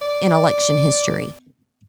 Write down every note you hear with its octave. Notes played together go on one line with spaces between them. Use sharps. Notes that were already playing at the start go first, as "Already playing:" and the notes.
D5